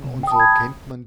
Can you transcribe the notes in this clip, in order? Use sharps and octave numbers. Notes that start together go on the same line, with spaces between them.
G5 A5 B5 D#6 G#6